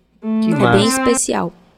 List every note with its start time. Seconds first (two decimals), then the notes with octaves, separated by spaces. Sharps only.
0.24 A3
0.52 D4
0.82 C4